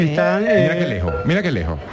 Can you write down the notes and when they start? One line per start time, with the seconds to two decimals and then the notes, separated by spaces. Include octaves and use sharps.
0.17 D#5
0.47 D#5
0.78 C#5
1.08 B4